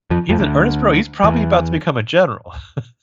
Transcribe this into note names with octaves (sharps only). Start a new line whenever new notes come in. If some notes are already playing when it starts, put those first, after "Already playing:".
F2 F3
F2 F3
D2 D3
E2 E3